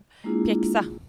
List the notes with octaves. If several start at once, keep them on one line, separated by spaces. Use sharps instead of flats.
G#3 A#3 D4 E4 F4 G#4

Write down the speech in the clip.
pjäxa